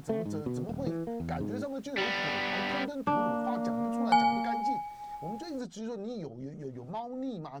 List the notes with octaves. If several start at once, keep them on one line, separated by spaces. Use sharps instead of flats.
A3
G#2
B2
D#1
E3
A#3
E2
G#2
G3 B3
A#3 D4
G#5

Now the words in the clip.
怎么怎怎么会感觉上面就有鬼？好像吞吞吐吐，话讲不出来，讲不干净。我们就一直质疑说，你有有有有猫腻吗？